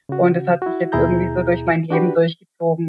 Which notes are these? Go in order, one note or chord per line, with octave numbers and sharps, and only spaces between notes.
C#3 F#4
E4 F#4
D#2 B2 E4 G#4 A#5 G6
D4 F#4 G4 B4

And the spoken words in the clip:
Und es hat sich jetzt irgendwie so durch mein Leben durchgezogen.